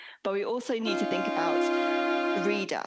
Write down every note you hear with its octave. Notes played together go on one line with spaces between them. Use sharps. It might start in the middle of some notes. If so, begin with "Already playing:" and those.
C#4 D#4 F4